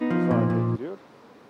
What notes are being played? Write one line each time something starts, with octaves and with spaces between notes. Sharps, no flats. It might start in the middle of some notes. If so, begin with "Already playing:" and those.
Already playing: B3 D#4
F3
A#2
A#2